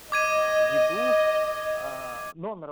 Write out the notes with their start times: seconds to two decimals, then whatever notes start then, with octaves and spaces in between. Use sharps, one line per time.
0.12 D#5 D6 G#6 D#7